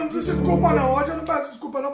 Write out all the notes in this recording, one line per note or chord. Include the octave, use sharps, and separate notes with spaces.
D2 D3 F#3